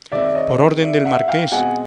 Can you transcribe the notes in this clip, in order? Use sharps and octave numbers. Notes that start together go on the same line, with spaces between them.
D#3 G#3 C4 D5 E5
C#5 D#5
D5 E5
E5 F#5
F5 G5
B2 G#3 C4 F#5 G#5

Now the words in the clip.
Por orden del marqués,